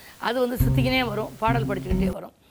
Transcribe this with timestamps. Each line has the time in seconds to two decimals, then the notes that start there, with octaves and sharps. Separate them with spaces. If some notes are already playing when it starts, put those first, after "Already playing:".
0.60 C3
1.47 C3
1.91 F#3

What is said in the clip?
அது வந்து சுற்றிக்கினே வரும் பாடல் படிச்சுக்கிட்டே வரும்.